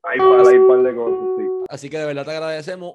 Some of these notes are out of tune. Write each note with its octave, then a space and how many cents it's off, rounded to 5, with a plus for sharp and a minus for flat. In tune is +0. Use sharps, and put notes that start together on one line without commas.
F#4 +40
F#4 +10